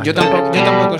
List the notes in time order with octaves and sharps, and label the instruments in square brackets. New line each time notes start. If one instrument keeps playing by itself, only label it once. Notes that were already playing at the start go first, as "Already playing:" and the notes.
[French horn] C#3 [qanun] A4
[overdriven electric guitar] B2 [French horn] G3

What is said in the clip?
Yo tampoco, yo tampoco